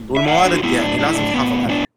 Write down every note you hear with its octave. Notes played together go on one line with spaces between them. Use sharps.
E5
A2 D5 F#5
D4 F#4
A2 B3 E4
D4
A2 D4
E4
D4
A2 B3
B3 D4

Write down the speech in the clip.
مم. والموارد يعني لازم تحافظ عليها.